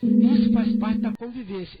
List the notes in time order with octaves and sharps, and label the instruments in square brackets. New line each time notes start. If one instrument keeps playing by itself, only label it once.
[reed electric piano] G#3 A#3 B3